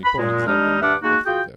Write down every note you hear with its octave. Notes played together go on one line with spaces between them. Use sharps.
B5
A#2 G#3
G3 G#3 D4 D#4 F6
G2 D4 E5 F#5 D6 F6
G#3 A#3 D#4 F#4
F4 F#4 G#4 G5